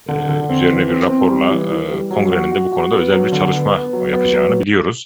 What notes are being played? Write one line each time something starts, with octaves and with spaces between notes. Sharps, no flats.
D3
D3
C4
E3
C4
C4
G3
E3
E3
G3
F#3
F#4
F#4
F#4
B3
F#3
D3
B3
B3
F#3
B3
F#3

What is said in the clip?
üzerine bir raporla kongrenin de bu konuda özel bir çalışma yapacağını biliyoruz.